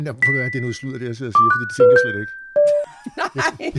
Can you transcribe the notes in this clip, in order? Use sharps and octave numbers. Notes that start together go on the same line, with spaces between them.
B6
D6
F#6
B4
G6
D5